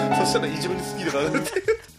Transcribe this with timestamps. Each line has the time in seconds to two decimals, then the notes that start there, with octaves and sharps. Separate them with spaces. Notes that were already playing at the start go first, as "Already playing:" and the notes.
Already playing: C#3 G#3 C4 E5 G#5
0.11 F#5 A5
1.24 D#3 F#3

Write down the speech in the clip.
そしたら異常にスピードが上がるって。